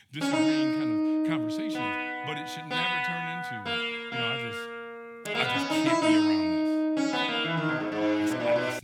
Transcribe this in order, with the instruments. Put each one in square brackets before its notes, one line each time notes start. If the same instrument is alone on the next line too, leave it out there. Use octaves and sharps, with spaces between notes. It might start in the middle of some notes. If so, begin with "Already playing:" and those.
[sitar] C#4
D#4
B3
B3
A#3
A#3
G#3
A#3
B3
C#4
D#4
E4
D#4
C#4
B3
A#3
E3
D#3
B2
G#2
G#2
B2
A#2
B2